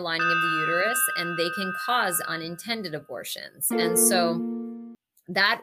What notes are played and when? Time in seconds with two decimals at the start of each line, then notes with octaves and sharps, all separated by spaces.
0.19 D#6 F#6 G6 A6 E7
3.70 A#3 F4 A4